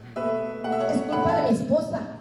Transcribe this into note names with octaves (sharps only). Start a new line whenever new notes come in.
B2 A3 B4 E5
B2 A3 F#5
E5
C#5 F#5
C#3 E3 A3 F#5 B5
E5 A5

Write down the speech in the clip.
Es culpa de mi esposa.